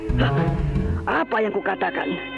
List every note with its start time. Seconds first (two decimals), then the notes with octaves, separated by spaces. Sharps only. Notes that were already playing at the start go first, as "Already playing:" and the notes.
0.09 B2
0.26 C#3
0.37 E3
0.48 D3
0.59 D3
0.67 C#3
0.75 F#2
0.84 E2